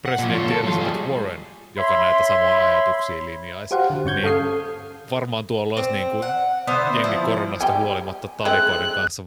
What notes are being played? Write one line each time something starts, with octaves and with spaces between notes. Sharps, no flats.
F#5
A#2 F3
F4 C#5
A4
F#3 F4
G3 G#4
C#5 E5 B5 C6
F#4 G4 C5 F5 F#5
D3
G2 C#4 C#6 G6 G#6
A4 F5 D#6 C7
C4
F#5
D3 B3 C5 E5
F3 E4
G3 G5 G#5
G#3 A3 C4 F#6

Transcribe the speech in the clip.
presidentti Elizabeth Warren, joka näitä samoja ajatuksia linjaisi, niin varmaan tuolla olisi niin kuin jengi koronasta huolimatta talikoiden kanssa